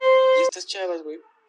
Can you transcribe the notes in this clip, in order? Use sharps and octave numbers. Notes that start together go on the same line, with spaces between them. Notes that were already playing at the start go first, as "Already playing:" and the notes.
Already playing: C5